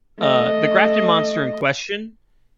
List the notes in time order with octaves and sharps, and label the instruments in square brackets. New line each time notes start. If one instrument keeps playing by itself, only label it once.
[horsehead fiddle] A3 D#5